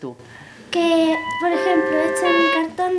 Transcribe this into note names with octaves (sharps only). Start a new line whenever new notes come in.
B5
G4 C5 A5
C#5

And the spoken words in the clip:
tú? Que, por ejemplo, echan cartón